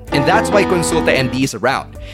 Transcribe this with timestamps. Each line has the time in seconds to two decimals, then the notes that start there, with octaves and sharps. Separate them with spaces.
0.12 E2 D4
0.32 E2 C4
0.52 E2 B3
0.72 E2
0.92 E2
1.12 C4